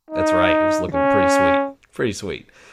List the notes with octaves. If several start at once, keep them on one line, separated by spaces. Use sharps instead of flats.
D#4
C#4